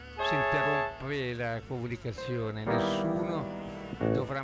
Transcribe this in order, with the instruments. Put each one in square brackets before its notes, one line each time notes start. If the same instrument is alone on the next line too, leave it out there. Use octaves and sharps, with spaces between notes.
[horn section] G#4 C#5 E5 A5
[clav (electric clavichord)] C5
D#3 G3 A#3 B3 D#4 E4
A1 F#4